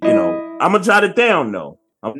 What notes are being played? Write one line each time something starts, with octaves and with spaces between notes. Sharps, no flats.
E4 D#5 E5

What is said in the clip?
you know, I'm gonna jot it down though. I'm,